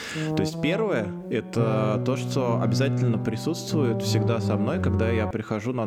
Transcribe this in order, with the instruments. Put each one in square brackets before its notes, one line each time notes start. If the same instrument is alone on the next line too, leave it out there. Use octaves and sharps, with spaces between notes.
[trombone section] D#3
E3
F3
F#3
[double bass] C3
B2
[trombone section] G3
[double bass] A#2 [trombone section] G3
[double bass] A2
[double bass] G#2 [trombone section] G3
[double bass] F#2 [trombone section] F#3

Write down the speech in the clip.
То есть первое— это то, что обязательно присутствует всегда со мной, когда я прихожу на